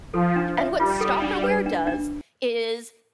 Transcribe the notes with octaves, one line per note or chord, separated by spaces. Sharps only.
F3 A4
D4
E5
G3 F4
A4
D4
B4
D4
D4